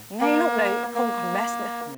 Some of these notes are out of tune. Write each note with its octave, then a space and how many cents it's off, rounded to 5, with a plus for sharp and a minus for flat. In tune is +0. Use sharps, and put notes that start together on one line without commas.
A#3 +30
A#3 +20